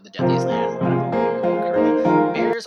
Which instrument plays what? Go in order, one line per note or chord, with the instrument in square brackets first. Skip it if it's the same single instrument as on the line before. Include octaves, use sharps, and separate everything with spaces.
[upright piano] C3 F3 C4 F4 A#4
A#3 G#4 C5
C3 G#3 F4
A#3 G#4 C5
G#3 F4 C5
A#3 D#4 C5
D#3 G#3 F4 A#4
A#3 F4